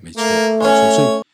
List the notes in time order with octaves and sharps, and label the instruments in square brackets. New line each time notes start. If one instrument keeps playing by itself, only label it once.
[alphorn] A3 [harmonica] A#3
[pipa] G#3 C#4 [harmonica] C#5